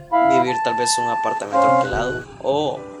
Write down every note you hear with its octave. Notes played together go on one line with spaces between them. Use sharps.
E4 F5 B5
A5
C#4 C5 F5
B2 F#6